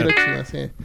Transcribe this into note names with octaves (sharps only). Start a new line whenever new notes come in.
G#4
D4 F#4